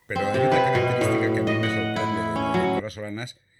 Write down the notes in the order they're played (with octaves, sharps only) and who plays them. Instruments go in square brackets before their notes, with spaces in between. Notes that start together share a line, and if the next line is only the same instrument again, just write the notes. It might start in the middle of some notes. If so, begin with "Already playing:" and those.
[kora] C4
C3
B4
B2
A2
D#5
F#5
E4
C#4
F#3